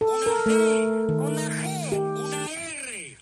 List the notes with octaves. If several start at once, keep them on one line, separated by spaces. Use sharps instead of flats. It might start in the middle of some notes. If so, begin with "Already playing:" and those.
A4
A#4
A3
D#3
G4